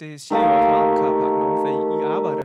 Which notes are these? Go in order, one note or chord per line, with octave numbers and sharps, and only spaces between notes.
D#3 A3 A#3 G4